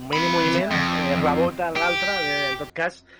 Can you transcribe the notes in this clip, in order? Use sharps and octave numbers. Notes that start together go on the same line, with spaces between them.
C4 B5
F2
G4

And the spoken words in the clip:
mínim moviment Ja. eh, rebota en l'altre, en tot cas,